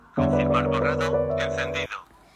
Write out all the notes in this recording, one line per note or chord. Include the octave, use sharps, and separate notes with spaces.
E2 D3 G3 C#5 E5
B4 D5
B4 D5
A#4 C#5
B4 D5
A#4 C#5
B4 D5
C#5 E5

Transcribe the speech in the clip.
Confirmar borrado, encendido.